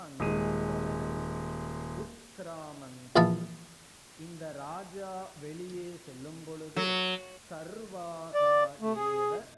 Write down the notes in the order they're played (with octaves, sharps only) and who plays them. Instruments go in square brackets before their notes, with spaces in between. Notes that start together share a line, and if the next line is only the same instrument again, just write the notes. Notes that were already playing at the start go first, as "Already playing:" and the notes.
[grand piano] D#1 G#3 D#7
[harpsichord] A#1 E3 B3 E5 F5 A5
[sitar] F#3
[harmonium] D5
A3
G#4